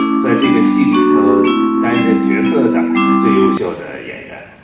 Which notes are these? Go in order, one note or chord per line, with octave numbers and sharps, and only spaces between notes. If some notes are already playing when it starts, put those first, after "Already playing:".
Already playing: A3 C#4 E4 D6
G3 B3 D4
A#3 D4 F#4 C#6
A3 C4 E4
G3 C4 E4
B3 E4
G3 C4 E4 D6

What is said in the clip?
在这个戏里头担任角色的最优秀的演员。